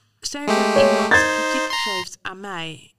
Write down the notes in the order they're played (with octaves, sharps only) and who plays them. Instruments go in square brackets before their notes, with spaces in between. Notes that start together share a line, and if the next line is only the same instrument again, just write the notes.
[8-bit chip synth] G#3 A3 G4
[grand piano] C#5
[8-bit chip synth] D#4 C5 [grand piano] G#6 A6
[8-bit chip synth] A#5 C6